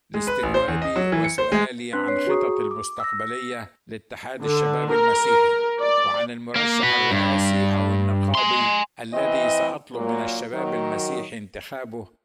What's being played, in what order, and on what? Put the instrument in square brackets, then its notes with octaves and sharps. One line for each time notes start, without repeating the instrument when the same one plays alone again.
[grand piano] G#3
B4
A1
C5
E2
D#5
F#3
E3
C#7
C5
G#3
[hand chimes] C4 D4 B4 C6 F#6 B6
C#5 C7
F#4 G#4 A#5 C#6 D#6
D6
E6 A#6
[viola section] D3
A#4
D5
[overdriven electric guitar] A#3
F#4 B4
G2
G#5 C6
[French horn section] E3 C4 E4 D#5
A#2 F#3 A#3
D#3 F#3